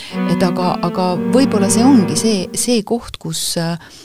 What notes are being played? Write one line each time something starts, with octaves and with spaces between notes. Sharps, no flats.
F#3 B3
A3
A2 F#3 G3 A#3 B3